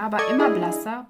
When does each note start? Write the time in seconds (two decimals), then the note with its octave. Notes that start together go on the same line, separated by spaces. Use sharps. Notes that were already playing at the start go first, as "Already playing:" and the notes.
0.19 A4 D5 D#5 C#6 G#6
0.37 D4 E4 G#4 D#5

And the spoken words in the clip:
aber immer blasser